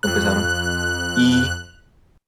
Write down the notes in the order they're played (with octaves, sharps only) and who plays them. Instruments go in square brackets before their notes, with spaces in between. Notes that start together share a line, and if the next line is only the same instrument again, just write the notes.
[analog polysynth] F2 F#6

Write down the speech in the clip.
que empezaron. Y